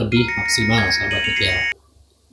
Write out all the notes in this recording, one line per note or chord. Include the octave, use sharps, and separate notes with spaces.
A#5 F6 C7 D#7
A#6 C#7
A#6
A#6 C#7
G#6
A#6
D#7 F#7
C#7 F7
C7 D#7
A#6 C#7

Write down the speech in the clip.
lebih maksimal, sahabat mutiara.